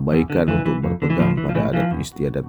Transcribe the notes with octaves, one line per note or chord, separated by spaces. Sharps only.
E2
D3
F2 E3
E3
F2
D3
E3
A2 F3
E3
F3
A2 E3
E3 F3
E2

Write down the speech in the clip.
abaikan untuk berpegang pada adat istiadat